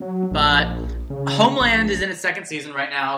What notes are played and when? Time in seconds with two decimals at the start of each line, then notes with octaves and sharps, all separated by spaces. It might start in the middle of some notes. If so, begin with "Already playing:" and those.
0.02 F#3
0.31 A#1
1.10 C#3
1.61 A#1